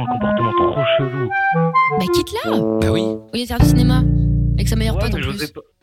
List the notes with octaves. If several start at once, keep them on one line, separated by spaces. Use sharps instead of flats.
B3
G#3
F4
E5
F#4
G5
E3
C6
D3
F4
A2
A#1 D3 F3 D4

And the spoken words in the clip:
un comportement trop chelou. Bah quitte-la Bah oui. Au lieu de faire du cinéma. Avec sa meilleure Ouais, pote en plus. pas,